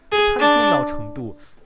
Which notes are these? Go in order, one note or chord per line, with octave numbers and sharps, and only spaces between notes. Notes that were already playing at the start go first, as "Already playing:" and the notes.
G#4
D4